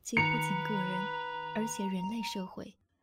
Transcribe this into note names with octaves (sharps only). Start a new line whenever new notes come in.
D#3 B4 A#5 C#7